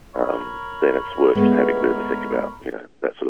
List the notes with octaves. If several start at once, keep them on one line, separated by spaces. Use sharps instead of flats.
A#4 C#5 B5
G#3 A3 B3